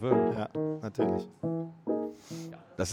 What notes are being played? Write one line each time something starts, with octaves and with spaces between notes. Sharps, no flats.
F#3 A#3 E4 G#4
D#3
F#3 A#3 E4 G#4
E3
A#3 D#4 G#4 D#5
E3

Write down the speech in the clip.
Wöll. Ja, natürlich. Das